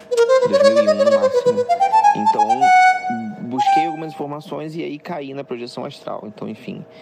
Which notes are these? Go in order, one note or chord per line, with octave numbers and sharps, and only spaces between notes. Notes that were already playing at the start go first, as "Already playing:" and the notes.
B4
A#4
C5
B4
C#5
D5
C#5
D5
D#5
C#5
D5
C#5
C5
B4
B4
B4
F5
G5
A5
G#5
A5
G#5
G5
F#5
G#5
G5